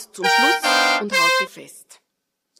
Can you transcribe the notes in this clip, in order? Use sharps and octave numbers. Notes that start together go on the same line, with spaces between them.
A#4 G5
B3 D4 D#4 C5 F5 G5
C5